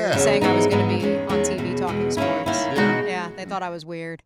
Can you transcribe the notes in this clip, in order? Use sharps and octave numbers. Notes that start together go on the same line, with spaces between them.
E2 C#3 F#3
G#2 E3 G#3 B3 D#4
G#2 E3 G#3 B3 D#4
E2 D#3 G#3 C#4
E2 D#3 G#3 C#4
E2 B2 G#3
E2 B2 G#3
D#3 A#3 C#4 E4
D#3 A#3 C#4 E4
B2 G#3 D#4 F#4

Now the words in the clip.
weird, saying I was going to be on TV talking sports. Yeah, Yeah, they thought I was weird.